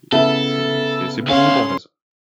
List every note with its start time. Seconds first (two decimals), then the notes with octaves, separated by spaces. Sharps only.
0.12 C#3 B3 E4 A4 E5
1.27 C2 C#4 F5 C6